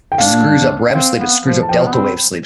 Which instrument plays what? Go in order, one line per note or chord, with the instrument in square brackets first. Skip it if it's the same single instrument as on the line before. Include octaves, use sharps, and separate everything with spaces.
[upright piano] G5
[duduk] D4 [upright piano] F5
[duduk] C4
B3
F3
[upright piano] A5
[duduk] F3 [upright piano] G5
[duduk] B3
[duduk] C4 [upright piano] B5